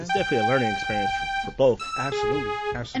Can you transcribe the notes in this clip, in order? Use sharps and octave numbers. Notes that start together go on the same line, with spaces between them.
G5
E6
G#4